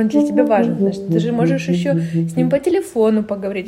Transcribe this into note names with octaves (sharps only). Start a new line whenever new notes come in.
D4
D4
A#3
G3
E3
E3
F3
E3
E3
E3